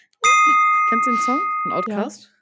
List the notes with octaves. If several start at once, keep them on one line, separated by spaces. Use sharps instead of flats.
D#6 C7 D#7